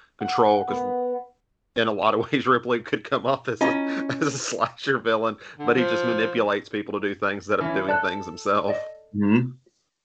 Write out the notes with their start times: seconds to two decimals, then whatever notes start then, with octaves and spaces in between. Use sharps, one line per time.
0.20 F#5
0.68 B3
3.61 C#4 E4 F4 D#5
5.59 D3
5.75 F3
7.60 E3 C#4 E4
7.88 A4 D5 A5 F#6
8.68 D5 D#5